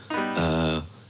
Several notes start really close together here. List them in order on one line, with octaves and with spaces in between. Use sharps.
D#4 B3 G3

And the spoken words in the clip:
äh,